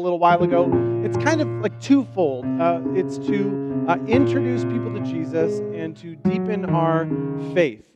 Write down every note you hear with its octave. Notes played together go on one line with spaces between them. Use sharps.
F3
F3
C#3
C3
A#2
A#2
C3
C#3
C#3
C3
A#2
C3
C3
G#3
F#3
D#3
C#3